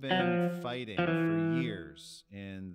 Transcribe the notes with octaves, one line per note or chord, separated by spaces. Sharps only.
F#3
F3
F3
E3